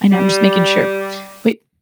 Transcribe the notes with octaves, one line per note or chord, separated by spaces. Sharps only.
G3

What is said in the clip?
I know. I'm just making sure. Wait.